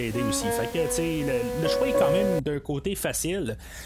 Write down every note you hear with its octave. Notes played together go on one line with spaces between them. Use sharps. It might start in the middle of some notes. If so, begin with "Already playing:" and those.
C#4
A#3
B3
B3
C#5
C#5